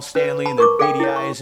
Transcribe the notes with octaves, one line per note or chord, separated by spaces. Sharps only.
C#4 B4
A5 B5
A#4 C#6 D6
G#4 A4 D5 F5 G5
E4 C#5
C#6